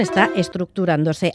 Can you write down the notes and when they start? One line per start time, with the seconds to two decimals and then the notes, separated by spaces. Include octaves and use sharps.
0.03 F#4
0.08 E4
0.13 E5
0.17 C5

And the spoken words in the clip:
está estructurándose.